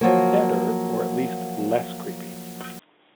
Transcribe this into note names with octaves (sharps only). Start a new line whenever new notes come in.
F3 F#3 A#3